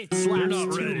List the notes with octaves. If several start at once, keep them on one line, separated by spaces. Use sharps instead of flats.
F#3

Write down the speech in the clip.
It They're slaps not too ready.